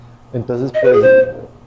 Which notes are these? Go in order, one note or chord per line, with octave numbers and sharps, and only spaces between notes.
D#5
B4
G#4
C5